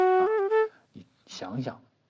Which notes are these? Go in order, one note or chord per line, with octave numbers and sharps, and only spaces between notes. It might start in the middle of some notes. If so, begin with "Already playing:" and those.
Already playing: F#4
A4
G4
A4